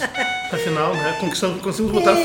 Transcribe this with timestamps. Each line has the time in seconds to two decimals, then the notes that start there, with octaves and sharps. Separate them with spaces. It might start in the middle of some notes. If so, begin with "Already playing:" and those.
0.14 F#5
0.52 A#4
0.93 A5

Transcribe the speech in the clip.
Afinal, né? Conseguimos botar É.